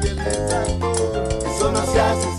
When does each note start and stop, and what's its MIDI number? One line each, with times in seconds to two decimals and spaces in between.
0.25 0.73 44
0.99 1.57 45
1.68 1.85 54
1.87 2.27 60